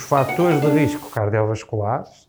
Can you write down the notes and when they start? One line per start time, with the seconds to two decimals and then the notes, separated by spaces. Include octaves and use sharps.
0.18 D#5
0.29 F#5
0.40 G5
0.51 F#5
0.62 D4